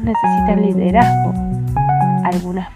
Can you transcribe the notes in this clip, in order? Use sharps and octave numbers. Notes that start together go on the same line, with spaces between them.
A#5
F#3 G#5
F#3
F#3
B2 F#5
F#3
B2
C#3 G#5
F#5
F#3 G#5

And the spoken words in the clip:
necesitan liderazgo. Algunas